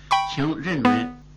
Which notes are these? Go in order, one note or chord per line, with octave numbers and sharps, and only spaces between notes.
G5 B5 C#6
B3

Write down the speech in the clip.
请认准，